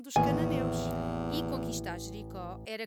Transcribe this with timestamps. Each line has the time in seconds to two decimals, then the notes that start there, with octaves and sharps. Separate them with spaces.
0.16 A1 E2 D#3 A#3 E4 G#5